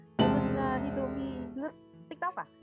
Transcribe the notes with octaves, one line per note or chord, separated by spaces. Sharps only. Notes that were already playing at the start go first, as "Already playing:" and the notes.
E1 C2 G#3 C4 A5 F#7